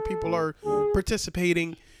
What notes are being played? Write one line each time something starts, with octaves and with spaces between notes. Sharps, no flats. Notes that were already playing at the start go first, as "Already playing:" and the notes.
Already playing: A4
A1 A2 E3
D#2 D3 G3 G#4